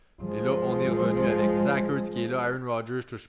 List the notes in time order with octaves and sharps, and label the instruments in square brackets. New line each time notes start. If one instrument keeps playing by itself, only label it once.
[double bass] F3 G#3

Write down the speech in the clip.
Et là, on est revenu avec Zach Ertz qui est là, Aaron Rodgers, je touche